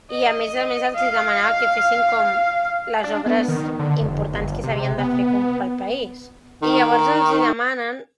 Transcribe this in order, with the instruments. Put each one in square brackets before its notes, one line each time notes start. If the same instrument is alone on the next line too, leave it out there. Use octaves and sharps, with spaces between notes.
[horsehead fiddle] D#5
F5
[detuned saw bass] D4
B3
D#3
D3
F1
G1
C3
B3
[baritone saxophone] D#3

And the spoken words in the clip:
i a més a més els hi demanava que fessin com les obres importants que s'havien de fer com pel país. I llavors els hi demanen,